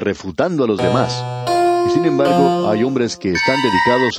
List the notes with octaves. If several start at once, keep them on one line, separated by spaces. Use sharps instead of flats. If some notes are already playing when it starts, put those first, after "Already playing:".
B2
F4
F3
A#5 B5 G6 A6 C#7
A#6 B6